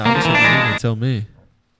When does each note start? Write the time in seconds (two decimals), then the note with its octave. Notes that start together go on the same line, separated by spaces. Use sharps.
0.06 A#3
0.15 F3
0.25 E3
0.35 D4
0.44 G#3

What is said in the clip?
I was hoping you were going to tell me.